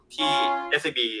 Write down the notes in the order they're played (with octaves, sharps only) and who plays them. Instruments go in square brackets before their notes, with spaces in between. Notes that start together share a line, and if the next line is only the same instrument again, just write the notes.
[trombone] C#4 [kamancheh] F4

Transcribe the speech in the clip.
ที่ SCB